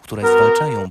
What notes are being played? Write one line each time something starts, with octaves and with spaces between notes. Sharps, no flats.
B3 F#4 A#4